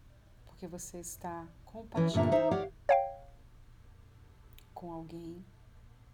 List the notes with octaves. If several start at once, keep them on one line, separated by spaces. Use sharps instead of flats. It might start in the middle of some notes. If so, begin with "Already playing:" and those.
E3 C#4
G2 A#2 D3 E5 A#5
D#4 C5 E5 A#5
G4 C#5 D5 F5 F#5
C#5 F5 G5